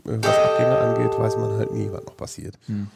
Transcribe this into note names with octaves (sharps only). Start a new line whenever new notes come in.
G4 A4 D5 D#5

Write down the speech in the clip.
Äh, Was Abgänge angeht, weiß man halt nie, was noch passiert.